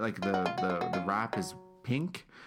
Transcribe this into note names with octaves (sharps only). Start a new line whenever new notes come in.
F4
F#4
F4
F#4
F4
F#4
C#4 F4
F#3